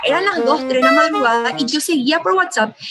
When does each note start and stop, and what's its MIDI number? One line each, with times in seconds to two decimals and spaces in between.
0.07 0.25 51
0.36 0.54 58
0.56 0.72 60
0.82 1.06 76
1.14 1.26 68
1.32 1.49 58
1.52 1.64 51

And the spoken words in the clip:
Eran las 2, 3 de la madrugada y yo seguía por WhatsApp.